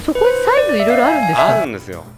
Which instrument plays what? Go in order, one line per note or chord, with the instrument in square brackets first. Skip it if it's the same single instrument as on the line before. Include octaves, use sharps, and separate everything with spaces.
[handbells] B4
C5
D5
D5
E5
F5
G#5
G#5
E5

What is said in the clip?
そこサイズいろいろあるんですか？あるんですよ。